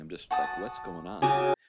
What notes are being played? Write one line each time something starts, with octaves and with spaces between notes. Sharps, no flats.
F#4 A5 D#6
C#3 F#4 G#5 D6 D#6